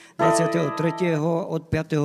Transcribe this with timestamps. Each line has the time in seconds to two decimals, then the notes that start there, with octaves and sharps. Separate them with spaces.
0.19 E4 A4 D5 D#5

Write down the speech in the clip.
23. od 5.